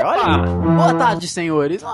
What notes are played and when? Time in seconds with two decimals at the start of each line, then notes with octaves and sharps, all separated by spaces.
0.23 F2
0.60 E3